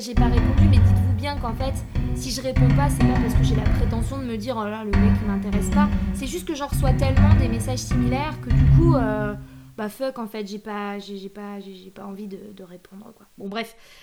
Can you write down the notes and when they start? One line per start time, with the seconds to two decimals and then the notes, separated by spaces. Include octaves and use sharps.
0.17 B2
0.37 A2
0.58 G2
0.76 F#2
1.37 A2
1.48 B2
1.60 A2
1.95 B2
2.56 C3
2.70 D#3
3.00 B2
3.15 A2
3.35 C3
3.54 B2
3.66 A2
3.75 G2
3.87 A2
4.93 G2
5.52 F#3
5.72 G3
5.92 F#3
6.72 C3
6.82 C3
6.87 B2
7.02 F#2
7.17 G2
7.31 A2
7.91 B2
8.50 C3
8.59 D#3
8.67 C3